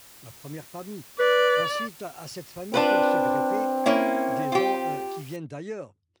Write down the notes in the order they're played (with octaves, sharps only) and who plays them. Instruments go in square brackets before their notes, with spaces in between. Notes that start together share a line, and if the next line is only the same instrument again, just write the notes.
[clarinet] B4 [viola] D5
[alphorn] C4 [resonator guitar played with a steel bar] D4 F4 B4
[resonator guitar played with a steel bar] A#3 C#4 E4
F4 G4